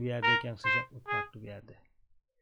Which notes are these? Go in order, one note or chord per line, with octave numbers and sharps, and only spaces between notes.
A#4
C5
G#4